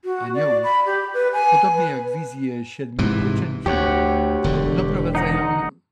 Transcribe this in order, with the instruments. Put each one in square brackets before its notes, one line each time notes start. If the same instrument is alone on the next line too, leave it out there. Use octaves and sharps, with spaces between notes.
[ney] F#4
D5
B5
G4
B4
G#5
B4
[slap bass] G#2 C3 E3
[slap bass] D2 [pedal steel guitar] G4 C#5 F#5
[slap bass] E1 D3
[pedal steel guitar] D#4 F#5 A#5